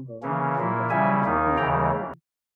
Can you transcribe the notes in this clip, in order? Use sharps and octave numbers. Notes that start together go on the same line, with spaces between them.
C#3 E3 A#3 C#4
A#2 A#3 E4
C#3 G3 C#4 E4 E5 G#5
D#2 D#3 A#3 D#4
D#2 C#3 E3 G5 A#5